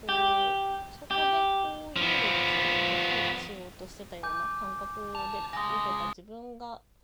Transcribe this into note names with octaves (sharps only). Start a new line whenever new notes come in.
G4
G4
F3 B3
G#5 D6 G6
E3 A5 F7
C#3 G#3 D#6 A#6